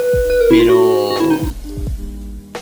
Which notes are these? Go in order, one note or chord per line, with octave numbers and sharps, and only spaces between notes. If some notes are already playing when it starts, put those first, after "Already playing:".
Already playing: B4
B4
A#4
E4
F4
F#4
F#4
E4
D#4